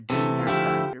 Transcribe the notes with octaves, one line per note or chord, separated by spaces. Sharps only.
C3 E3 A3 A4
F4
D3 F3 A3 E4 G4
G4